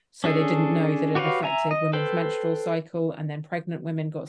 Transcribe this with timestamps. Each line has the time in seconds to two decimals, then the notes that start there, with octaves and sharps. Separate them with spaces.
0.24 C#4 D4 G#4 A4
1.15 F#4 G4 B4 C#5 F5
1.43 E5 G#5 A#5
1.71 D#5
1.93 A4 B4 C5 G5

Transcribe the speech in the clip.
so they didn't know that it affected women's menstrual cycle and then pregnant women got